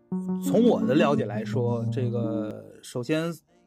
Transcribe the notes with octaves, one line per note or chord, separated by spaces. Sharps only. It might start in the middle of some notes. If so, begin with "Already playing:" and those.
F#3
F#3
C#4
A3
A3
A3
A#2
G#3
A#2
A#2
A#2
G#3
D#4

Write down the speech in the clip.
从我的了解来说，这个首先，